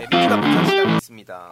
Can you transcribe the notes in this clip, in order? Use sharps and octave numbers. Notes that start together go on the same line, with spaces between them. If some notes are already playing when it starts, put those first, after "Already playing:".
C4 F4
G#2
D2 D3
F#2 E3
G4
A2 E3